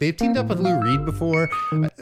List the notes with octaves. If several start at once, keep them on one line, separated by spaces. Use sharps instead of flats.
A#3
A2
F3
F5
E6
G1
G2
C#7
D#6
D#3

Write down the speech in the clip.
They've teamed up with Lou Reed before. Uh,